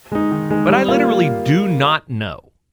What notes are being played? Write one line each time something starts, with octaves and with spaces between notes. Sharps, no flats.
G#3 D#4
D#3
G#3 D#4
G3
A#3 F4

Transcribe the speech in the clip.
But I literally do not know